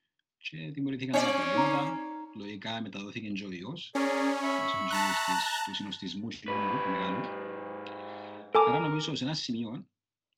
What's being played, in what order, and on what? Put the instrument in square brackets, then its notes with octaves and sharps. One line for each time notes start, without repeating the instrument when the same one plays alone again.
[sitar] C4 D5 [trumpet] C#4
[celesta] D#4 A#5
[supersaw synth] C#4 [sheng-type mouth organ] G#4 A#4 D5
[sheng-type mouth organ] E5 B5 C#6
[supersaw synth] A5 A#5 F#6
[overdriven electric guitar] G#2 B4
[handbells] A4 G#5 D6 [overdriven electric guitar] A#4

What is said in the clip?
και δημιουργήθηκαν άλλα προβλήματα. Λογικά μεταδόθηκε και ο ιός, μέσω του συνοστισμού κοινούλου, του μεγάλου. Άρα νομίζω σε ένα σημείο